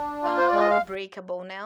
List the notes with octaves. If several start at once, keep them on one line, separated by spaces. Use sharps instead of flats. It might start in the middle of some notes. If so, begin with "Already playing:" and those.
Already playing: D4
F4
C5
G#3 D5
D#5
F5